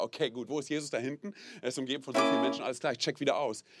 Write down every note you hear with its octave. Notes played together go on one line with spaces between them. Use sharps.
A#3 C#4 E4 G#5 D6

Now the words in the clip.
Okay, gut, wo ist Jesus da hinten? Er ist umgeben von so vielen Menschen, alles klar, ich check wieder aus.